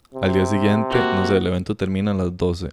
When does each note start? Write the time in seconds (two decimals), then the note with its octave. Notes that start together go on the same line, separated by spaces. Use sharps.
0.14 C3
0.89 A#3 F#4